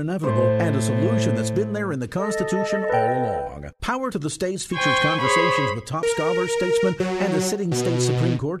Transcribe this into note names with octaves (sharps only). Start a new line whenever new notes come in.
A2 C5
A4 D#5
B4 G5
C5 G5 G#5 C6 C#6
G#4 C5 C#5 B5
A#4
F#3
B2